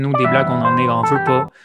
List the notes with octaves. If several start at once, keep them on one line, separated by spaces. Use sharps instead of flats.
D5
G2 E3 G3 B3 E5
C5
A4
G4
A4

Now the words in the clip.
Nous, des blagues, on en est, on veut pas.